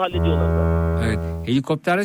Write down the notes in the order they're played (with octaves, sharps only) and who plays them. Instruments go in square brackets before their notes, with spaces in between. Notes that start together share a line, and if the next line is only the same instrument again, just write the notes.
[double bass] E2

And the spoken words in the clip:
hallediyorlar zaten. Evet. Helikopterde